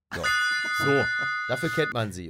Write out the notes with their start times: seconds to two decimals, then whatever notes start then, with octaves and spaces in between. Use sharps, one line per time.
0.24 D#6 F#6 A6 C7